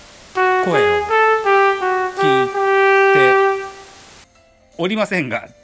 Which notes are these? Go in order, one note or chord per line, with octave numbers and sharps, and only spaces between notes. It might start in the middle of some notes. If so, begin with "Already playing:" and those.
F#4
G#4
A4
G4
F#4
G4
G4